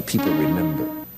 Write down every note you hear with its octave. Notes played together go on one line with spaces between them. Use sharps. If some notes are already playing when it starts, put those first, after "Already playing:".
C#4
D#4